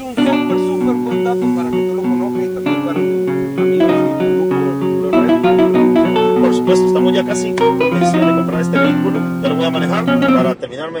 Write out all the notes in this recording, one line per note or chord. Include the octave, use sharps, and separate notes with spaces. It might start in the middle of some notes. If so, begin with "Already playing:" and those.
B2 D4
C#4
D4
F#3
B2
F#3
B2
F#3
B2
F#3
C#3 D4
F#3
C#3
F#3
E4
C#3 D#4
F#3
C#3
F#3
B2 E4
E4
F#3 F4
E4
B2 D#4
E4
F#3
A4
B2
F#3
B2
F#3
C3 A#4
B4
F3
F4
D#4
C3 E4
F3
C#4
C3 D4
F3
C3
F3
B2 C#4
C#4
C4
F#3